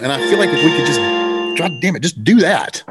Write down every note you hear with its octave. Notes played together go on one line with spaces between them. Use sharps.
A2 G3 F4 A#4 G#6 A6
F7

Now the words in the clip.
And I feel like if we could just God damn it, just do that.